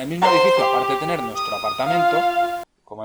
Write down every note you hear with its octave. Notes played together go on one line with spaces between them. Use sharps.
C5 C6
G4
D#6
F4 F5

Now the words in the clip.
el mismo edificio, aparte de tener nuestro apartamento, como